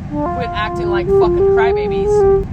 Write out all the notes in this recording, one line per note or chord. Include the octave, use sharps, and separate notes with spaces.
D4
F4
G4
F4
G4
G#4
G4
G#4
G4